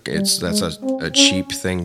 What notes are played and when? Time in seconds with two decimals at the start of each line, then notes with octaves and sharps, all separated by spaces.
0.13 G3
0.48 G#3
0.83 C4
1.16 C#4